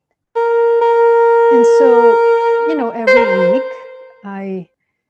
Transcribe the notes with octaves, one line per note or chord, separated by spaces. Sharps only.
A#4
A#4
C5
A#4
C5